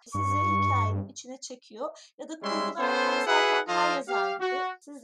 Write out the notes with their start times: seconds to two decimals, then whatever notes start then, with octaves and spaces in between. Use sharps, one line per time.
0.15 G2 C#6
2.42 G3 G#3 C#4 E4 E5 C6
2.79 B3 C#4 A4 C5
3.27 F#4 G#4 B4 E5 F#5
3.68 F3 F4 A4 C5 D#5 F5
4.08 G4 F5
4.40 F#4